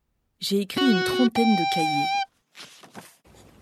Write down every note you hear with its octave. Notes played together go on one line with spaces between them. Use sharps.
F#4
G5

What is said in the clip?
j'ai écrit une trentaine de cahiers.